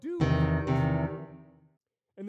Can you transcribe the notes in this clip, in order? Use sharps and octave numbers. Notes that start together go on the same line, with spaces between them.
E2 C3 D#3
E2 C3 D#3